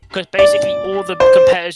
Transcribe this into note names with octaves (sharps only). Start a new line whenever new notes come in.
D5
C5